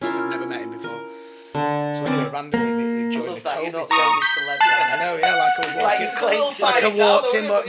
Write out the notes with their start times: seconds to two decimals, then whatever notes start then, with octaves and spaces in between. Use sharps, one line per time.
0.01 C#4 E4 F4 A#4
0.84 A#4
1.55 D3
2.06 C4 C#4 B4 D5
2.54 A#3
3.91 A#5 C#6 D#6
4.22 G6 B6
4.61 A5 F#6 C7
5.23 F#5